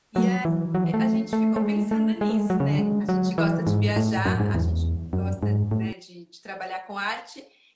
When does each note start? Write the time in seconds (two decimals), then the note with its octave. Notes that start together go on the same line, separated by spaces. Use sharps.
0.16 F#3
0.45 E3
0.75 F#3
0.84 E3
0.94 A3
1.33 A3
1.56 A3
1.62 G#3
1.91 A3
2.21 G#3
2.30 A3
2.38 G#3
2.50 F#3
2.60 C#3
2.70 D3
2.79 G#3
3.09 F#3
3.38 E3
3.67 G#2
3.96 A2
4.25 F#2
4.40 G#2
4.54 E2
5.13 F#2
5.43 G#2
5.71 A2